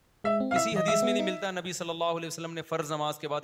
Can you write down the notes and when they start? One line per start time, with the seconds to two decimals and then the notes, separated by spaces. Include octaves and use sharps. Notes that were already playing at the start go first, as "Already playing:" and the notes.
0.24 G#3 E5
0.40 C4
0.51 F5
0.56 E4 E5
0.72 E3 D#5
0.88 G#3 E5
1.03 B3
1.19 D#4